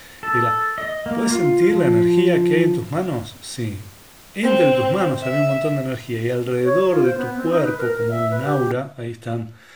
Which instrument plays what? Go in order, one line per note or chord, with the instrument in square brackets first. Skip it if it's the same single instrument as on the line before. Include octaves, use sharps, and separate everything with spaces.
[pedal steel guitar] A4
D#5
A#3
F4
F3
[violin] C4
E5
[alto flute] C#5
F4
C5
B3
C4
D#4
B4
A#4
A#4
E5
B4
G4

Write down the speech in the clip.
era, ¿puedes sentir la energía que hay en tus manos? Sí. Entre tus manos había un montón de energía y alrededor de tu cuerpo, como un aura, ahí están